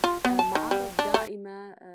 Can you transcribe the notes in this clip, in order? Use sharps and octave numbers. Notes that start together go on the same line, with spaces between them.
F4
B3
A5
D#3
G3
D4
A3